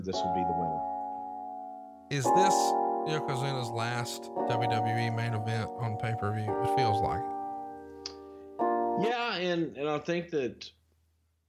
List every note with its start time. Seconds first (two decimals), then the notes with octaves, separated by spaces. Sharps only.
0.13 A3 C#4 F#4
2.24 G3 A#3 C#4 F4
4.36 F#3 A#3 D4 F#4
6.47 D4 G4 A#4
8.59 A#3 D4 F4